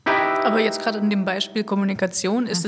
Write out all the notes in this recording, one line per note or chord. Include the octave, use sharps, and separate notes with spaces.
D#4 E4 G4 B4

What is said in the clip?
Aber jetzt gerade in dem Beispiel Kommunikation, ist mhm.